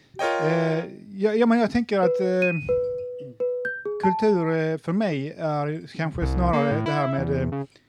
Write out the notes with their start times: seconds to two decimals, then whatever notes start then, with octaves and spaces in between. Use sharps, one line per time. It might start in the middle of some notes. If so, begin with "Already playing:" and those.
0.19 F4 A#4 C#5 D#5 G5
2.03 B4
2.42 D#7
2.69 B4
3.40 B4
3.65 G6
3.85 G#4
4.03 A5
6.22 C2
6.53 A#3
6.71 A2
6.86 E4
7.18 E2
7.52 C#3